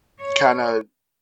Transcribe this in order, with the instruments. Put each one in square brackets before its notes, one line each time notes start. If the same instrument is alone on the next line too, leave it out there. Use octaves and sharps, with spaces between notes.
[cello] C#5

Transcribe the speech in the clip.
kind of